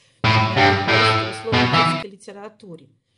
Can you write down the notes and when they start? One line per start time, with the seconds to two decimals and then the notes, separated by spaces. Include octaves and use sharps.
0.24 A2
0.57 G2
0.88 A2
1.53 B2
1.74 E3